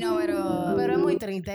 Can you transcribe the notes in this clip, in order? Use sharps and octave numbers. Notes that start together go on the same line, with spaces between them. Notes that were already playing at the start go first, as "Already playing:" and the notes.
Already playing: F4
E4
D4
E3
G3
F3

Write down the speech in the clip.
no, pero. Pero es muy triste,